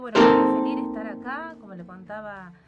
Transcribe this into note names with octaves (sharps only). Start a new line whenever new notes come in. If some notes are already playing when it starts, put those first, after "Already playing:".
A#3 C4 D#4 A4 A#4 C5